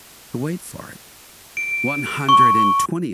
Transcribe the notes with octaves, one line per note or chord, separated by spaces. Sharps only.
D7
C#6